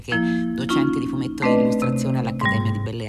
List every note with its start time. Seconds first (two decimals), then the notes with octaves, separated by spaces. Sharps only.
0.11 F3 A#3 E4
0.69 C#4 D#4 F4
1.42 A3 C4 D4 B4 D5 D#5
1.82 C3
2.41 G#2 G3